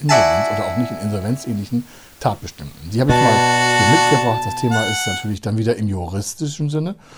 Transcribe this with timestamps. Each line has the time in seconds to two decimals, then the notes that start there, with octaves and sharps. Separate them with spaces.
0.09 E4 F#4 D5 E5 G#5 A5
3.10 B2 D4 F#4 A5
4.71 F#5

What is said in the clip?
Insolvenz oder auch nicht in insolvenzähnlichen Tatbestimmten. Die habe ich mal hier mitgebracht. Das Thema ist natürlich dann wieder im juristischen Sinne